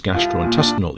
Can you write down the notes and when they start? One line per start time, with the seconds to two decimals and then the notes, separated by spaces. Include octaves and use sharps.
0.14 C2 F4
0.43 A#2
0.57 D4